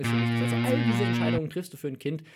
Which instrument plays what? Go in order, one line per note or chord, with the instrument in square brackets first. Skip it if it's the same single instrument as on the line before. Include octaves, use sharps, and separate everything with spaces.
[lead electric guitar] A#2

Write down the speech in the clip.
ist so wichtig. Also all diese Entscheidungen triffst du für ein Kind.